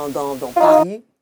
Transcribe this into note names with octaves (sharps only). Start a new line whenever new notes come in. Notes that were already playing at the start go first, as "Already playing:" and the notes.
F4
D#4